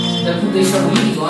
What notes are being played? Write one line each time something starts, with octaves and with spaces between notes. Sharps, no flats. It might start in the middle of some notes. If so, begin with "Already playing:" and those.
Already playing: A#2 F3 A#3
C#3 G#3 C#4 G#4